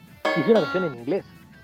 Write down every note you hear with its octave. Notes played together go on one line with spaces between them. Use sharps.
D#3 C#5
C#4